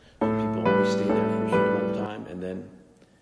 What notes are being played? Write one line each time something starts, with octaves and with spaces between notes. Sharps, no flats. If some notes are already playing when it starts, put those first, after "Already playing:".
A2 A4
G3 B4
A2 A4
G3 B4